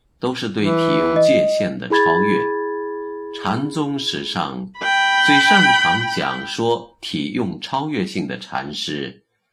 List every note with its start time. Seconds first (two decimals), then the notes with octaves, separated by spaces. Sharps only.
0.57 E3
1.16 D#5
1.90 E4 G#4 B5 G#6 A6
4.80 G5 B5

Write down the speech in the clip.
都是对体用界限的超越。禅宗史上最擅长讲说体用超越性的禅师。